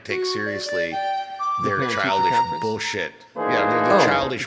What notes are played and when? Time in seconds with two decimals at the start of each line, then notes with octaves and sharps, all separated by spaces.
0.08 F#4
0.45 D5
0.64 D5
0.91 G5
1.39 D6
1.80 B4
2.08 A#5
3.37 E3 A#3 D4 D#4 G#4 C5